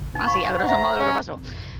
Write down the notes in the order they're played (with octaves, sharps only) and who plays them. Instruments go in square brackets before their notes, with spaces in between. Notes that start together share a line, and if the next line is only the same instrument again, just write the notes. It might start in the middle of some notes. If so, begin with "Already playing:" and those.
[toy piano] D#4
F5 B5 C#6
C5 F#5
[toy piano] E5 [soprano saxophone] A#5
[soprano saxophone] C#4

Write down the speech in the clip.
así, a grosso modo lo que pasó.